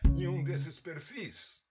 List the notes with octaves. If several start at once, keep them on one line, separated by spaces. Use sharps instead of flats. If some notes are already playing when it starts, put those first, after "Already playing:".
C#3